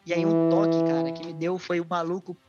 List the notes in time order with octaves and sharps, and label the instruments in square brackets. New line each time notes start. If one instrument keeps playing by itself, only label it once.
[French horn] E3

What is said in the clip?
E aí, um toque, cara, que me deu foi o maluco.